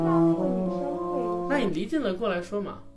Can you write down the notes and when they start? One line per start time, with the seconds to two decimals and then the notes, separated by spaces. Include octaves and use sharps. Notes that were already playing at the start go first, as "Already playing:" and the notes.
Already playing: E3
0.36 F#3
0.66 F3